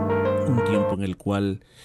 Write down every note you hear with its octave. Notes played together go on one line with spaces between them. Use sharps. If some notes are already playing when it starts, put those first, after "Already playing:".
Already playing: G2 D#3 A3
A#4
C5
A#4
C5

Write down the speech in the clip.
un tiempo en el cual